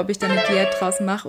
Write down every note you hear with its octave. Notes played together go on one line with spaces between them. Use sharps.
A4
C5
E5
D5
C#5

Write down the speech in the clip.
ob ich da eine Diät draus mache